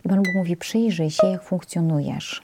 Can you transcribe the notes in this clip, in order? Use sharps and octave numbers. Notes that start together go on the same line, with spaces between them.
B6
D#5